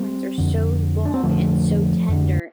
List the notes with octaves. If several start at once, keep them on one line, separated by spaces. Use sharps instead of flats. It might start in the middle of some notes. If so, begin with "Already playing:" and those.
Already playing: G3 C4
F2 D3
D4
C4
F2 D3 F3 A3
F2 D3